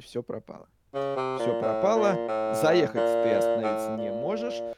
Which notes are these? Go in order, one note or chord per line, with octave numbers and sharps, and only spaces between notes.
C#3
C3
A#2
A2
A#2
A2
A#2
A2
A#2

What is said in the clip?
все пропало. Все пропало. Заехать ты остановиться не можешь.